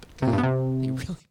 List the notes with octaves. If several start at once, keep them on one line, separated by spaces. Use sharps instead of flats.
C3
A#2
G2
B3
C3